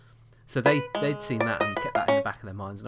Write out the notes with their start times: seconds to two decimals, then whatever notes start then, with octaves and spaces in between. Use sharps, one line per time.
0.66 B4
0.95 G#3
1.41 D5
1.61 D#5
1.77 B4
1.95 F5
2.08 C#4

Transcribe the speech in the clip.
So they they'd seen that and kept that in the back of their minds, and